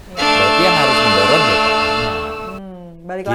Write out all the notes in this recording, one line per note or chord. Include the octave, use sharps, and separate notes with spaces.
A3 D4 F5 E6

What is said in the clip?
Iya. Berarti yang harus mendorong DPR-nya Hmm, balik gitu.